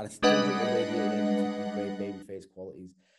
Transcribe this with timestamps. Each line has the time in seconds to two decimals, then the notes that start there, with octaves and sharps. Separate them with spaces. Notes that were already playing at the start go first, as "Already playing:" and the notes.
0.23 G3 G#3 D4 B4 D#5 F#5